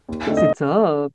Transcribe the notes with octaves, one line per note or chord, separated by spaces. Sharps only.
D#2
D3 A3 C4 D#4
D#5